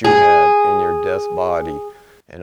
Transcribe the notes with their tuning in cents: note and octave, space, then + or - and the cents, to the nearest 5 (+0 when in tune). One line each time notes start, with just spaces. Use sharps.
G#4 -10